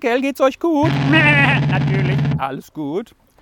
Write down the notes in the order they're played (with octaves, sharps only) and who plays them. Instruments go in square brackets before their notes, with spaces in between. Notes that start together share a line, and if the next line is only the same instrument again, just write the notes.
[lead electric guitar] D#2 C#3